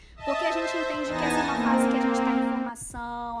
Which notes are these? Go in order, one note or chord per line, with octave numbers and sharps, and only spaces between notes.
D#5 E5 A5
C5 E5
E2 B3 D#4 G#5 A5 A#6
A#3 C4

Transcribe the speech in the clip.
Porque a gente entende que essa é uma fase que a gente está em formação,